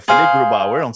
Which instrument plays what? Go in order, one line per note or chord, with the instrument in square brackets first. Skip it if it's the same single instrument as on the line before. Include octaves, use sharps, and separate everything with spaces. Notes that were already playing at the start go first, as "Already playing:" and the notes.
[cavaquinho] G#4 C5 F5